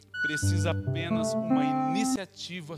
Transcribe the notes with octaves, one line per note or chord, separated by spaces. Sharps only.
F#6
G2
C3
A3
C4